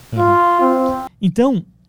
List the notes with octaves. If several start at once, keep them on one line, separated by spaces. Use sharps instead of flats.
F4
C4